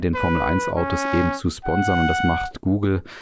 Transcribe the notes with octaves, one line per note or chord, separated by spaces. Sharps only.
B4
C#4
F#5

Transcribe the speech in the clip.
den Formel 1 Autos eben zu sponsern. Und das macht Google,